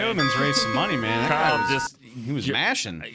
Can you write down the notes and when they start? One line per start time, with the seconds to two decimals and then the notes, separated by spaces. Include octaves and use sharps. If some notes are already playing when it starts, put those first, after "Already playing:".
0.19 C5 C#6 D#6 G#6 B6
1.03 B3 A#4
1.46 A#5 F#6